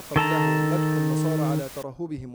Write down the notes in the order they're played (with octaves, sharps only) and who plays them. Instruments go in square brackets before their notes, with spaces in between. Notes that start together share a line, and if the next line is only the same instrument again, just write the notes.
[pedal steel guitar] D#3 A4 A5 A#5